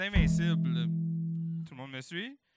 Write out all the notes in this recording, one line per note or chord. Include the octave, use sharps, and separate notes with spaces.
E3 G#3